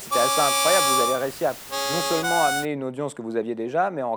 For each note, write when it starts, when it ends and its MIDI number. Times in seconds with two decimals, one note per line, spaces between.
0.12 1.25 61
0.12 1.25 86
1.72 2.20 61
1.72 2.20 68
2.23 2.60 78